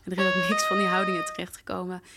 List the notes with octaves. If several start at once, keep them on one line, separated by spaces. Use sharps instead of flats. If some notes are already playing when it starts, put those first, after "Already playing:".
C#5
D#5